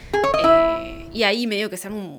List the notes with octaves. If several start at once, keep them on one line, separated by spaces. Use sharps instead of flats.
G#4
C#5
D#5
E4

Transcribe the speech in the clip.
Eh, y ahí medio que se